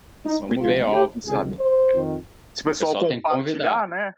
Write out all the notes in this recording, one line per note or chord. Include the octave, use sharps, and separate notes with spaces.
D#4
C#2 C3 F3 F4
G4
C#2 C3 D#3 G#4
C5
F2 D#3